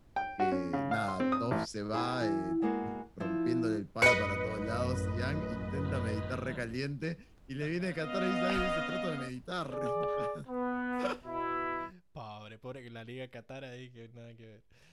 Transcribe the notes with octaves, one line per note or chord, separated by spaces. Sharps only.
G5
F#4
C#4
C#3
F5
C6
C4
D#6
A1
C4 E4 G4 G#4
E3
G3 G#3 A#3 B3 F#4 G#4
F3 E4
A1 F#2 B4 D#5 C#7
B3 C#4 D#5 F5
G#4 D5
B3
B2 E4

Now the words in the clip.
que, nada, Toph se va eh, rompiéndole el palo para todos lados y Ang intenta Ah. meditar recaliente y le viene a cantar y dice, "Ay, dice, trato de meditar. Pobre, pobre que la Liga Qatar ahí, que nada que ver.